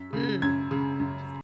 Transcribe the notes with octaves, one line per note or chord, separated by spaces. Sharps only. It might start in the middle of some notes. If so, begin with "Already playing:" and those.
Already playing: F#2 B6
C#3
F#2 G#6
C#3
F#2